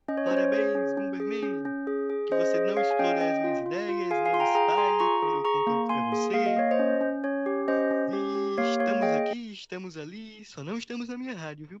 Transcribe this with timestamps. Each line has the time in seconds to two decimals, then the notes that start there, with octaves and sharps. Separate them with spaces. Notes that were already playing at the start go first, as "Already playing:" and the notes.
0.08 C#4 D#5
0.17 C#5
0.27 C#4 C5
0.37 C#5
0.53 G#4 C#5
0.75 C#4
0.97 C#4
1.20 G#4
1.43 C#4
1.65 C#4
1.87 G#4
2.10 G#4
2.31 C#4 C5 D#5
2.54 G#4
2.76 G#4 C#5 F5
2.91 G#5
2.99 C#4 D#5 G5
3.21 C#4 D#5 G5
3.44 F4
3.66 F4
3.89 F4
4.11 G#4 F5 G#5
4.25 F5 G#5
4.33 F4 C6
4.40 G5 A#5
4.55 G#4 G5 A#5
4.72 A#5
4.77 G#4 G#5 C6
5.00 F4 A#5 C#6
5.22 G#4
5.45 G#4 A#5 C#6
5.67 A#3
5.89 A#3 G#5 C6
6.12 G#4
6.34 A#3 F5
6.46 D#5
6.56 A#3 C#5
6.71 C5 D#5
6.79 C#4
7.01 C#4
7.24 C#4 C#5
7.46 G4
7.68 C#4 C5 D#5
7.91 C#4
8.13 G4
8.35 G4
8.58 A#3 C#5 F5
8.80 A#3 C#5 F5
9.02 G#4 D#5 G5